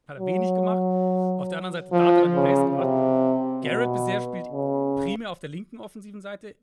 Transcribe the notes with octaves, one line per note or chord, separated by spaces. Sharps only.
F#3
F3
C#3
C3
B2
C#3